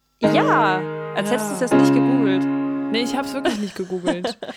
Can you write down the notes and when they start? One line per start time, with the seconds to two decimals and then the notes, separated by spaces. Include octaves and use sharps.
0.23 D#3 G#3 D#4 A#4
1.71 C#3 G#3 C#4 F4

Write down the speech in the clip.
Ja. Als ja. hättest du es jetzt nicht gegoogelt. Nee, ich habe es wirklich nicht gegoogelt.